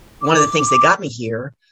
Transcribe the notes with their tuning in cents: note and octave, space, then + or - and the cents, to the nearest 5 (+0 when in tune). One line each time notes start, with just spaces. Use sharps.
D6 +0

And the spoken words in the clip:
one of the things that got me here